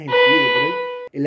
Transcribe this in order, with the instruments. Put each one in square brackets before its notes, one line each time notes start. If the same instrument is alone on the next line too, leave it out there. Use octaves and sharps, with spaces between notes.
[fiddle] B4